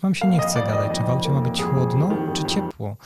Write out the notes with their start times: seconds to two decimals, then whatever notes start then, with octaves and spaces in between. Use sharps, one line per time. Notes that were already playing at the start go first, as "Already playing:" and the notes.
0.21 A#3 F5
0.39 F2 D#5
0.56 F2 D5
0.73 D#3 D#5
0.90 F2
1.08 F2
1.25 A#3
1.42 A#3
1.59 F2 G#4
1.76 F2
1.94 C3
2.10 D#3
2.28 F2
2.45 F2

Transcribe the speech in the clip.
wam się nie chce gadać, czy w aucie ma być chłodno, czy ciepło.